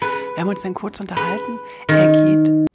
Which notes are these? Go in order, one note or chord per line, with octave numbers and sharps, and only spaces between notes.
B4
B4
D#3